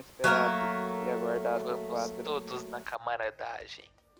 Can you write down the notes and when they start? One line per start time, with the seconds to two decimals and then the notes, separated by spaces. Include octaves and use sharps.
0.24 F#3 A3 A#3 A#4